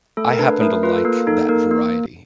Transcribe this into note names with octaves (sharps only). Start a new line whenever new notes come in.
A3 A4
A#4
D4 B4
A3 A#4
F4 B4
A4
A#3 A#4
D#4 A4
A#3 A#4
A#3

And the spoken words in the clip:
I happen to like that variety.